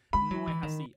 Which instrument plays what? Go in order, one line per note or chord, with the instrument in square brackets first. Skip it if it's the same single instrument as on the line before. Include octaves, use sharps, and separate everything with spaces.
[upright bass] G#3 [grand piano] B5
[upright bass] F#3
E3
D#3